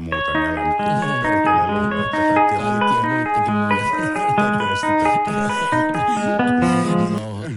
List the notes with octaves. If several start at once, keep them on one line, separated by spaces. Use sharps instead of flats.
C#5
D#4
G#4
G#3
C#5
D#4
G#4
G#3
C#5
D#4
G#4
G#3
B4
D#4
G#4
G#3
B4
D#4
G#4
G#3
B4
D#4
G#4
G#3
B4
D#4
G#4
G#3
B3
F3
G#3